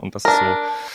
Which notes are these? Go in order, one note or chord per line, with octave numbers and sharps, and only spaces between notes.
D4 A#4